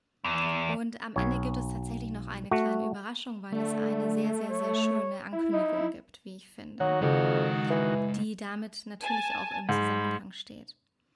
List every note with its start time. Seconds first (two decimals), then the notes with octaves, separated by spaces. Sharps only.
0.24 E2
1.16 B1 C#5
2.51 A3 F#4
3.52 D3 A3
4.50 C#5
5.33 E4
5.53 D#4
6.80 D#3 F#3 A#3 F#4
7.02 F2 C#3 G#3 G4 A4 F#5
7.70 E3
9.02 G#5 A5
9.69 G#2 B5